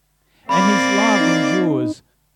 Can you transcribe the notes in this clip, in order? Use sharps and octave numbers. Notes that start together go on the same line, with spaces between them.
A#3 C4 D5 B5
D#4